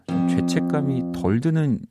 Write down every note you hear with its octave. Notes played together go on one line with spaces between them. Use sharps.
F2